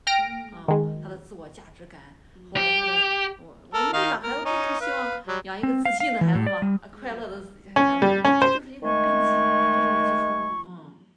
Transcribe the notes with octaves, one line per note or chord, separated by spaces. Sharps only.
G5 F6 A#6 D7
D#3 G#3
G4
A4 A#4
D#3 D#4 F5
A#4
C#4 D#4
B4 F5
F#3 G3
C4
F5
F5
E3
A2
D5
G3
C#4
G3
C#4
C5
D#3 G#3 A3 G#5 C#6